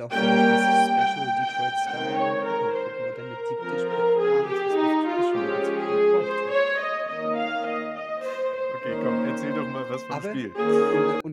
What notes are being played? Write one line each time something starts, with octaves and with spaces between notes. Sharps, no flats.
G3 A#3 C#4 G5
G5
G5
D#3 G#3 C4 G5
C#5
A#4
C5
A#4
F3 C4 A#4
A#4
G#4
G4
D#4
F4
F3 G#3 C#4 G4
G#4
C5
C#5
D#5
D#3 A#3 C#4 D#5
F5
D#5
D#5
C5
C5
D#3 A#3 C#4
D#3 A#3 C#4 G#4